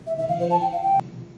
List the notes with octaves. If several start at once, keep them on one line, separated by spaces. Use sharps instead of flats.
E5
E5
F5
C5
A5
G5
F5
G5